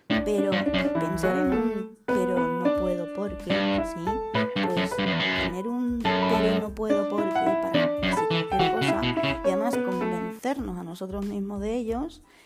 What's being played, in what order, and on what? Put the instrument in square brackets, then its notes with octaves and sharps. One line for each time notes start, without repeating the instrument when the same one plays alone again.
[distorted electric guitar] A2 [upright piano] D4
[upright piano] D4
[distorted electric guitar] G2
[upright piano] D4
[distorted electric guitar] F#2 [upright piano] C#4
[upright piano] D4
E3 E4
F#3 F#4
A3 A4
B3 B4
B3 B4
D4 D5
[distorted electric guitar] G2 [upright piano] D4 D5
[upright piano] E4 E5
A4 A5
[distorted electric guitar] A2 [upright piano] B4 B5
[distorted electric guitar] G2
[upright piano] A4 A5
[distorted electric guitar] F#2
[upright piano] B4 B5
[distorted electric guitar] G2
F#2
E2
F#2
[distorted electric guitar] F#2 [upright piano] A4 A5
[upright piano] B5
A4 A5
D4 D5
E4 E5
F#5
E4 E5
[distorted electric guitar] E2 [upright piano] D4 D5
[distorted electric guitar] F#2
[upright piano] B5
A4 A5
[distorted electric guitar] E3
[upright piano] G5
[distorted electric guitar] E3 [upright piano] F#4 F#5
[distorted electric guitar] C#3 [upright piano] F#5
[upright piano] E4 E5
[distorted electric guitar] B2
[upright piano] E4 E5
[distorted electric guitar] C#3
[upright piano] C#4 C#5
B3 B4
A3 A4